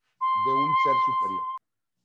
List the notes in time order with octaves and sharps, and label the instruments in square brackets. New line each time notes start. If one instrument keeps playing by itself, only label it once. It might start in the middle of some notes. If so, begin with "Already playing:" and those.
[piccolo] C6